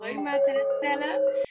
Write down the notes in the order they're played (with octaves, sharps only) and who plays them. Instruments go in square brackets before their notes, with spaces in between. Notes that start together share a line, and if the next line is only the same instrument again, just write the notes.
[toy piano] G5
C#5
D#5
A4
C5
D#4
C5
C#5
C5